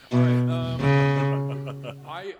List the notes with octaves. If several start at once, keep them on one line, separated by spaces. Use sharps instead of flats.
B2
C#3